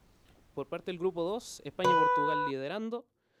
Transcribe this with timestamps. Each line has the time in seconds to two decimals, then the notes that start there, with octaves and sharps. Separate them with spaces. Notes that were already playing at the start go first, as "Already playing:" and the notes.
1.84 B4